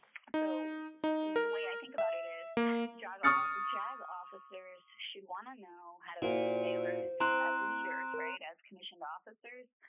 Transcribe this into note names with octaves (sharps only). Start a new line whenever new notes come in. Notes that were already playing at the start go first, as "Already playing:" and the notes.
D#4
D#4
A#4
E5
A#3
C#6 D#6 F6 A6 C#7
A#2 E4 F#4 C5
C4 E4 A#5 C6 F#6
A#4